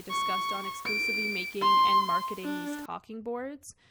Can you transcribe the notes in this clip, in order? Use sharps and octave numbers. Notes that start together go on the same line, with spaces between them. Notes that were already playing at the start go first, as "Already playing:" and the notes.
C#6
D7
C6
D4